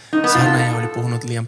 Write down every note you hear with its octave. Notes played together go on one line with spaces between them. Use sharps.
D#4
B3
F4
A4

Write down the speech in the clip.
saarnaaja oli puhunut liian